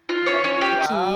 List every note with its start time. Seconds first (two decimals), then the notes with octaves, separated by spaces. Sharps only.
0.09 F4
0.26 C#4 C#5
0.44 C#4
0.61 G4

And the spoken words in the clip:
no modo virtual.